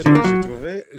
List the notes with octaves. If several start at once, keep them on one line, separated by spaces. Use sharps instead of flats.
D3
A#3
F#3